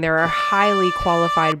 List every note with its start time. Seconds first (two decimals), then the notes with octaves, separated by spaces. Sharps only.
0.22 D5
1.05 D5